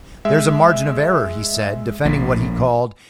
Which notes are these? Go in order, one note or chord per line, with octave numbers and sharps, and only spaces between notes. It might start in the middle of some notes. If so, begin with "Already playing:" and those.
G#3 E5
A#1 A2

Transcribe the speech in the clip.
There's a margin of error, he said, defending what he called